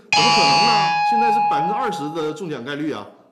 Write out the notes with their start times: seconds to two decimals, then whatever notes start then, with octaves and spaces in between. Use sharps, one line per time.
0.14 G#5 B5